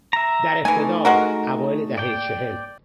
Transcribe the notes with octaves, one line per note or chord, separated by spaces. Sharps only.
E5 A#5
E3 A3 D#4 G#5
G#3 F#4 A#4
D5 G5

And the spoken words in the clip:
در ابتدا اوایل دهه چهل